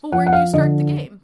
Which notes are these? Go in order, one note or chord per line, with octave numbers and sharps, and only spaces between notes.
F3 F#5
F#5
F5
D3 D#5